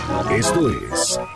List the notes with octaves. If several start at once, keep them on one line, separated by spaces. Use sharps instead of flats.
G2 F#3 C#4 D#4
A3 F#4
E4 G#4 C5
D#6
B3 C4 E4 D5
B2 F#3